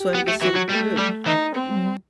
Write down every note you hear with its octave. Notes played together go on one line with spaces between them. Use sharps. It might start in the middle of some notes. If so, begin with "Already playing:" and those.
Already playing: G4
B3
A3
E3 F#4
F#3
G3 A3
G3
E3 D#4
C4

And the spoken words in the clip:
so ein bisschen blöd. Mhm.